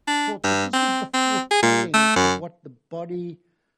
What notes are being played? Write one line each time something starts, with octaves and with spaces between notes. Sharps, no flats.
D4
G2
C4
C4
G#4
A#2
A3
F#2